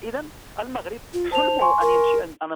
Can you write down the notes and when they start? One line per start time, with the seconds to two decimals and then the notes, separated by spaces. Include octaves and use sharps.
1.14 F4
1.32 C5 A5 F7
1.61 G#5 C6 C#6
1.82 A#4